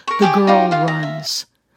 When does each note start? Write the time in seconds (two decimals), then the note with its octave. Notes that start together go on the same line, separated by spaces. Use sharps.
0.07 A#4 C#6
0.22 G4 G#4 D6 D#6
0.47 D#4 F4 G4
0.71 F4 F5
0.88 A#5
1.03 E5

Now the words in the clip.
the girl runs.